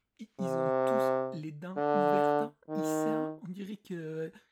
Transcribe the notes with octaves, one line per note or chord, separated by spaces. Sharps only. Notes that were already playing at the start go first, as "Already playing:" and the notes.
C3
D3
D#3